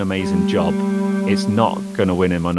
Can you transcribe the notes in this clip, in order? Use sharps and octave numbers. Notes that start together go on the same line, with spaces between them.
G3 A3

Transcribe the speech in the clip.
amazing job. It's not going to win him an